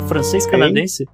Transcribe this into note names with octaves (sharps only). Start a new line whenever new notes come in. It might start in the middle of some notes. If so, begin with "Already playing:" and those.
Already playing: F#2 D3
A#4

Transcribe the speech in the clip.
francês canadense,